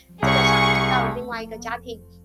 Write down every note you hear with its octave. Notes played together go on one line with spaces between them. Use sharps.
C2 G#4 C#6